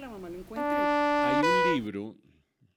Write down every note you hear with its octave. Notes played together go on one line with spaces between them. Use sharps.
D4
B4